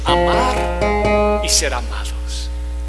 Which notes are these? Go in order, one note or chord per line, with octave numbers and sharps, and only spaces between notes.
F3
G#3
F3
G#3
G#3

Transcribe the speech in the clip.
amar y ser amados.